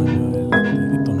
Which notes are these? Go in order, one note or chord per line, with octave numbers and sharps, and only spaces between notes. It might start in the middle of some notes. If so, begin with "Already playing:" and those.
Already playing: B2 D#3
B2
B3
G#3 G#6
C#3
C#3